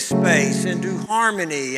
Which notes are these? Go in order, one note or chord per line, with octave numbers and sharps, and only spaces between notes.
C#3 F#3 A3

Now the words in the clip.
space into harmony